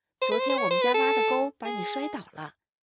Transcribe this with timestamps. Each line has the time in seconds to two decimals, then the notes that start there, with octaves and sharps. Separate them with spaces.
0.21 C5
0.31 B4
0.39 C5
0.49 C5
0.57 C#5
0.70 C5
0.82 B4
0.94 A4
1.65 G#4